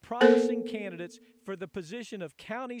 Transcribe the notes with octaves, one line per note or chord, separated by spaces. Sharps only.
A#3 B3 A4 A#4 C5